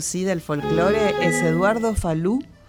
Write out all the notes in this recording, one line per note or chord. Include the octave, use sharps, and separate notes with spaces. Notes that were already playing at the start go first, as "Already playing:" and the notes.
D2 G#4
E2 C5 B6